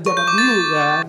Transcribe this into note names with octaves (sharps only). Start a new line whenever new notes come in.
C#6
G6
D6
A6